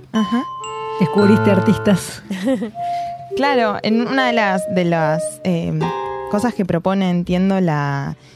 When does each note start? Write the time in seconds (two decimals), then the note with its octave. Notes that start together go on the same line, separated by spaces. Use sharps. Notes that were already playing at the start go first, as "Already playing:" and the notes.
0.15 C6
0.64 A4 F7
1.18 A2 F6 F#6
2.75 F5
3.31 G4
3.44 B4
3.85 G#4
4.17 D#5
4.98 D#5
5.81 G4 G#4 C5 G#5 A#5